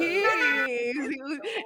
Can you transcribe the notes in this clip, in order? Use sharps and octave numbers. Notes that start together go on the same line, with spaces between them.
A4
B4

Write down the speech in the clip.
Sí,